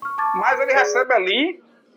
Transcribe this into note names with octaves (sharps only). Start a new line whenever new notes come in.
C#6 F6
A5 C#6 D6 G#6 A6
B4
G#4 C5 D5